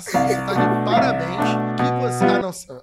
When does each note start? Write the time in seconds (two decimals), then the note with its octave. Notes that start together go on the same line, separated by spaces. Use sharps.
0.14 C2 F5
0.55 B2 A3 D4
0.93 F5
0.97 C2 E5
1.38 B2 A3 D4
1.79 B2
2.21 G3 B3 F4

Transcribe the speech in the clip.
Se você tá de parabéns que você. Ah, não.